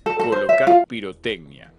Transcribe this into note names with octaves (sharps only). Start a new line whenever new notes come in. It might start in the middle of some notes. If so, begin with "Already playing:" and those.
A4
A4
C5
E5
F4